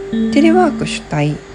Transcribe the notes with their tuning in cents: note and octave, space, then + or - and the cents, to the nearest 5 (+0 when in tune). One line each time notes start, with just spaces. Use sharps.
A3 +25